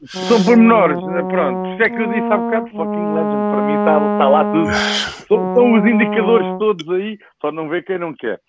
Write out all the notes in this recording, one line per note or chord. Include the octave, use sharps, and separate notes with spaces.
F#3
F#3
F3
F#3
A#3
G#3
F#3
G#3
G#3
F#3